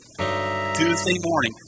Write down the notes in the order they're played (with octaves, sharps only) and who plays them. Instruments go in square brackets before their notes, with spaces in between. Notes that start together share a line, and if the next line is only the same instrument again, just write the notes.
[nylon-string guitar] G2 [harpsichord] D3 F#3 D#4 [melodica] E5 A#5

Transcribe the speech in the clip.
Tuesday morning,